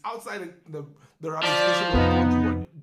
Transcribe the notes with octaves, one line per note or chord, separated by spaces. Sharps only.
F3 D5 B6
F2 C3 B3 D#4